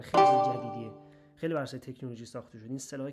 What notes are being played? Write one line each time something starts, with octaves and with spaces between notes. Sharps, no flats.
D3 G4